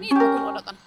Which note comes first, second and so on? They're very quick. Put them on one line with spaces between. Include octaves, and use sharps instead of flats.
C#4 G4 A#4